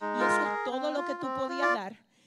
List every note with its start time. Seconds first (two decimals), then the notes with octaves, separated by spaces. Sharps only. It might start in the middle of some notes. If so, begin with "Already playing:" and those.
Already playing: G#3 D#4
0.19 F4 A#4
0.44 G#4
0.71 C4
0.97 F4
1.22 C4
1.48 F4
1.62 D5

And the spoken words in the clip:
y eso es todo lo que tú podías dar,